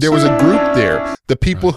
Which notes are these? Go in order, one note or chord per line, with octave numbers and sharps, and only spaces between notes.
E4
D4
C#4
D4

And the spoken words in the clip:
There was a group there. The people right.